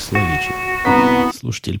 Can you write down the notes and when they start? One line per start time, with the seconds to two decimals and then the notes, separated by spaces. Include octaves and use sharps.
0.15 F#4
0.85 C2 B3 A#5 B6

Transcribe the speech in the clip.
словечек. Слушатель